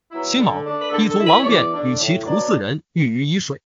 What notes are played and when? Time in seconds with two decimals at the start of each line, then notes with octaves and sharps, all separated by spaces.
0.11 F#3 B3 E4
0.38 D3
0.64 A3 D4
0.81 B4
0.90 D3 A4
1.09 A4
1.18 A3 E4
1.26 B4
1.40 C#5
1.44 E2 D5
1.71 D3 A3 D4
1.98 A2
2.24 F#3 B3 D4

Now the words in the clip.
辛卯，一族王辩与其徒四人欲于沂水。